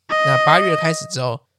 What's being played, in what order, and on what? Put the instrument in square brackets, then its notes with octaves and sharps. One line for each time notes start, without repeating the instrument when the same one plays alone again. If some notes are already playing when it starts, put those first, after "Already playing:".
[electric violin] D#5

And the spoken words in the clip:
那八月开始之后